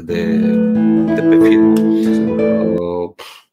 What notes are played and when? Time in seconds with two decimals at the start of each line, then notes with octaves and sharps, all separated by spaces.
0.09 F#3 A3
0.31 F#3
0.42 B3
0.53 A3
0.75 E3 B3
0.97 E2
1.07 B3 E4
1.19 E3
1.40 A3 E4 A4
1.62 E3
1.84 A3
2.05 E2 A4 D5
2.27 A3 B4
2.39 A4 D5
2.50 E3